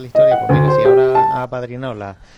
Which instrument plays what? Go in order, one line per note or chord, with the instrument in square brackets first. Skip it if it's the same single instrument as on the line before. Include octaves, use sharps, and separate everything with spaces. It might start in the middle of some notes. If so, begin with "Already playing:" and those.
[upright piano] D#5
F#5
D2
C5
G4
A5